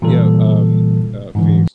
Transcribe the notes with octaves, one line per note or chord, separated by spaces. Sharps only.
A#2 D3 E3 G3 A4
G#2 D3 E3